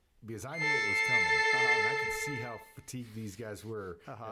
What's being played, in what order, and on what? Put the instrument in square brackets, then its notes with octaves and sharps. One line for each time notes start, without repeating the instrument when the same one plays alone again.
[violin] A4 C7